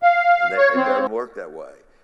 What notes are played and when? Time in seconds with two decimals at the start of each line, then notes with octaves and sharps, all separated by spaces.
0.03 F5
0.58 C#5
0.76 C4